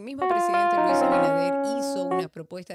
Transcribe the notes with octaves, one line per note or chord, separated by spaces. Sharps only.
F#4
F4
F4
D#4
C#4
C4
C#4
F#4